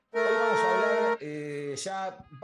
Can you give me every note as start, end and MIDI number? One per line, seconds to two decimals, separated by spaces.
0.15 1.13 57
0.15 1.13 70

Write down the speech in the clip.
hoy vamos a hablar eh, ya,